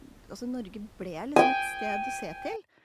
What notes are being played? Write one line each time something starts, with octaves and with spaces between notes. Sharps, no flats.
G5 G#5